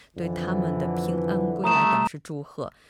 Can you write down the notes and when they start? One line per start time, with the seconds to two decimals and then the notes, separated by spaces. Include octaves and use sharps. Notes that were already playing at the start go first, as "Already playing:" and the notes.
0.17 F2 D3 E3
1.64 G3 A3 A#5 D#6 E7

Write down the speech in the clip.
对他们的平安归来表示祝贺。